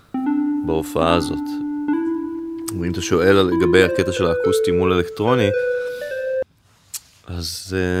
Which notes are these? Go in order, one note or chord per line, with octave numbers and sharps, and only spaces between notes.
C4
D4
C4
D4
D4
E4
E4
F4
D5
C5
B4
A4
B4
C5
B4
D5
C5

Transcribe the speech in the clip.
בהופעה הזאת. ואם אתה שואל לגבי הקטע של האקוסטי מול אלקטרוני, אז